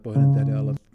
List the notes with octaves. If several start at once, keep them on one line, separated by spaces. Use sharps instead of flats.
C#3